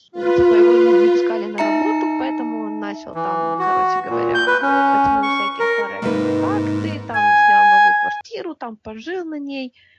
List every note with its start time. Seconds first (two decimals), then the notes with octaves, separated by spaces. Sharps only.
0.12 F4 B4
1.58 D#4 E5 A#5 C#7
3.15 E3
3.59 F#4
4.10 A#2
4.34 G6
4.47 B4
4.62 C#4
5.23 C#6
5.60 A#4
6.02 G#2 C3 A#3 D#4 B4
7.15 G#5